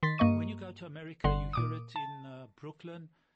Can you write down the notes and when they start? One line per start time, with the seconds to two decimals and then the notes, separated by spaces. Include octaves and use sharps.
0.03 D#3 C6 A6 B6
0.18 G2 A#3 D#5 C#6 D#7
1.24 G1 D3 F#5 C6
1.53 A#2 D6 D#6
1.96 A5